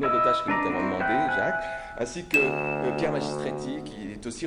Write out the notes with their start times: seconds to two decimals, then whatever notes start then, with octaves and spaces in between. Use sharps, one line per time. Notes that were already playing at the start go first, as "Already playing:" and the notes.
0.03 E4 D#5 E6
0.48 D4 B4 A#5 D6
0.69 C4 D4 E4 F#4 C5
1.00 B3 C5 E5 G5 F#6
1.28 E5 G#5 F#6
2.34 D2 E7